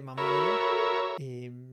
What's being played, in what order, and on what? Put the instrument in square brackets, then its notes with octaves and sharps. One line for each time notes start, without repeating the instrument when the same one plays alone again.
[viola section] F#4 A4 [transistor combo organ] A#4 C#5 E5 [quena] B5